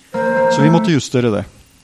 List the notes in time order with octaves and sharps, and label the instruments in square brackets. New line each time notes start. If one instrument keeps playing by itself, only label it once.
[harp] A#3 [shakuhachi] C5
[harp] A#3
A3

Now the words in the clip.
Så vi måtte justere det.